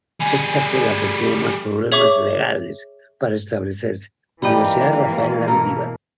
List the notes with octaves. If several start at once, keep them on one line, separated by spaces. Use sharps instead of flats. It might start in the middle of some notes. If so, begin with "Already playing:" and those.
G3 G#4
G#4 C#5 E5 C#6 D6
G#2 E3 G3 A#3 G4 D#5 G5 B5
B2 A4 A#4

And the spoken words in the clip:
Esta fue la que tuvo más problemas legales para establecerse. Universidad Rafael Landívar.